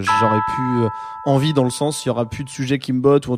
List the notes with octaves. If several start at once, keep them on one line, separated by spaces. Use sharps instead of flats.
A5 B5 E6 G#6